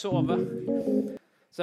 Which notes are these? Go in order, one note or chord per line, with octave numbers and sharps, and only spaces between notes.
C3 D#3
F#3 A#3
A#3 C#4
G#3 C4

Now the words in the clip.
sove. Så